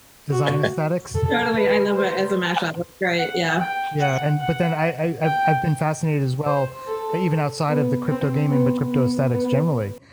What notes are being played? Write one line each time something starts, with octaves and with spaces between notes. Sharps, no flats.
F#4
A4
B4
C5
F#5
G5
F#5
F#5
G5
C5
A4
B3
C4
B3
B3
B3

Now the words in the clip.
design aesthetics. totally, I love it as a mashup. It's great, yeah. Yeah, and but then I, I have I've been fascinated as well, even outside of the crypto gaming, but crypto aesthetics generally.